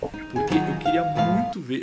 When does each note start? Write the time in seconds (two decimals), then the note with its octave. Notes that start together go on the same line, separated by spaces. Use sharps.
0.14 D#4
0.36 D#2 G#4 G#5
0.50 D#3 F#3 G3 D#4 F4 F#4
0.85 F5
1.15 G#2 B2 A3 A4 F5